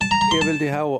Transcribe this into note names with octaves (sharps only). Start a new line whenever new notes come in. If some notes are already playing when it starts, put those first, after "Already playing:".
A5
A#5
A#5
C6
A5